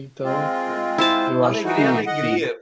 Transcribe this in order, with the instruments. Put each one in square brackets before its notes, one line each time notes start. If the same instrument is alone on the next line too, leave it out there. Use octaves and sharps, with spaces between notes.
[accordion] G#3 C4 F4
[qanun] E4 C5 A5
[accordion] E3 D#4 F#4
D#5 F#5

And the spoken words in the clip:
Então, é. eu alegria, acho que alegria que...